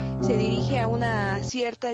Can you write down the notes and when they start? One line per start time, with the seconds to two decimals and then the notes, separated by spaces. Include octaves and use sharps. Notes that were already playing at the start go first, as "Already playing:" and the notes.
Already playing: C2
0.20 B2 G3
0.57 E1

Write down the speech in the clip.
se dirige a una cierta